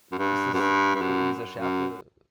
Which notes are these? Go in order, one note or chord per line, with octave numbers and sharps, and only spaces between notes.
F#2
G2
F#2
G2
G2
F#2
F#2